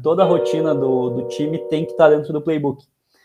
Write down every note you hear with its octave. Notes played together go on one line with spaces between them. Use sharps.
F#4 A#4 B4 D5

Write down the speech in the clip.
Toda a rotina do, do time tem que estar dentro do playbook.